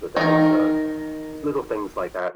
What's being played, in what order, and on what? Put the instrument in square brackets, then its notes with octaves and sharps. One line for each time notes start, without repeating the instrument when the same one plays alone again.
[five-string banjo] D#3 A#4 [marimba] E3 D#4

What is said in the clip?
the day. So there's little things like that